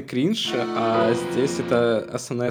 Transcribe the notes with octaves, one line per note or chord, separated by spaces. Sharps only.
D7
A3 D#4 F4 F#5
F2 F#3 A#3 G4 B4 D#6